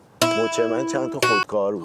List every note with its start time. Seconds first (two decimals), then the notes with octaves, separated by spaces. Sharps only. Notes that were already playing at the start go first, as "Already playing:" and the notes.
0.22 E4
1.23 F#4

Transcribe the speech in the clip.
مچ من چند تا خودکار بود.